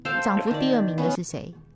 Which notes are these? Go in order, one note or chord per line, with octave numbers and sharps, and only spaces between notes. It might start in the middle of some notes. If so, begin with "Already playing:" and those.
A4 C5 F5 G5
D#3 D5
B3 C#4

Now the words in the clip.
涨幅第二名的是谁？